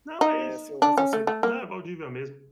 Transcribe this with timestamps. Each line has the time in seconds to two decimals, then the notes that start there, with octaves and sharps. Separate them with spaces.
0.21 D#4
0.82 D4
0.98 C#4
1.13 A3
1.27 A3
1.43 A#3